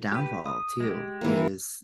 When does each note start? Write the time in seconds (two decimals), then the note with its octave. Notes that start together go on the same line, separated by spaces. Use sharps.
0.12 G4 B4
0.46 D#6
0.80 G#3 G4
1.21 E3 A#3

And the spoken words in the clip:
downfall too, is